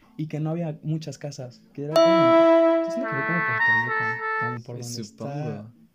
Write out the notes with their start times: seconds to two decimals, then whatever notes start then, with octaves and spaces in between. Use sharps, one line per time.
1.96 E4 E5
3.04 A3
3.60 A#5
3.89 A4
4.19 A4